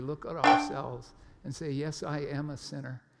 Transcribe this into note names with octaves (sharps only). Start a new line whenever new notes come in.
D4 E5 G5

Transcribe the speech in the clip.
look at ourselves and say, Yes, I am a sinner.